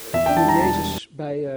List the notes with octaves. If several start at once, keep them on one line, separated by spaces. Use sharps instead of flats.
E2 E5
D4 G5
A5
G3 A#5
E1 A5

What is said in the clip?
toen Jezus bij